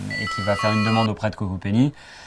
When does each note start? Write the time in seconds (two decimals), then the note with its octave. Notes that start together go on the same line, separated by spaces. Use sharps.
0.11 B6
0.27 E6
0.43 D#6
0.59 C#6
0.73 B6
0.86 D#6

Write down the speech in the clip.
et qui va faire une demande auprès de